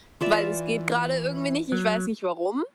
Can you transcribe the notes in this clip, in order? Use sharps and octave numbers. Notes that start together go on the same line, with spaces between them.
E3 F4 D5 E5
F#3